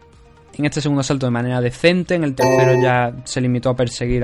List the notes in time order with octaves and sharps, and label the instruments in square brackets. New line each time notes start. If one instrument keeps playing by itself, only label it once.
[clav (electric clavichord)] C3 [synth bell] F#4 A5 A#6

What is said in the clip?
en este segundo asalto de manera decente, en el tercero ya se limitó a perseguir